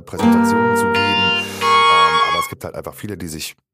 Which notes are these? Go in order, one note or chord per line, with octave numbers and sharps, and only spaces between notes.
G2 A#3 A#4
F4
G#4 A#4 C#6